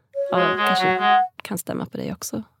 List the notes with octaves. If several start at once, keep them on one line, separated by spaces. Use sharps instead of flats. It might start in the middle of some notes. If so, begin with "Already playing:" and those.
C#5
F#4
G#3
C#5
G#3
F#5
F#3 F#4
F#5
G#3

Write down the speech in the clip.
Ja, kanske kan stämma på dig också.